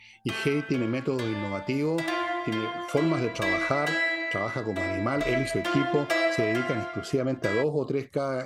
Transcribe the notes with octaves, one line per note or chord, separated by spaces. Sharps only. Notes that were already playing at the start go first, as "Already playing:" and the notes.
A3
C#4
D4
E4
F4
F4
F5
E4 E5
E4 E5
E4 E5
E4 E5
E4 E5
F4 F5
E4 E5
F4 F5
E4 E5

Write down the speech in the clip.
Y Hey tiene métodos innovativos, tiene formas de trabajar, trabaja como animal, él y su equipo se dedican exclusivamente a dos o tres cada